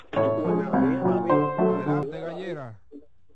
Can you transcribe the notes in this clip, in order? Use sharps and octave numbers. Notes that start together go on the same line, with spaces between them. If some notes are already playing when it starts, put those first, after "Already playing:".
A2 C#5
F3 G#3
C2
A#2 F#3
D3 C5
F#3 A3
D3